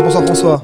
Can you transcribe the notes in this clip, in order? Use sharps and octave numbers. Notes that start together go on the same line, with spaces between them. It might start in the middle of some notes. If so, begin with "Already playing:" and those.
Already playing: F4 F#4 A4 A#4
C#4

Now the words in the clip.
Bonsoir François.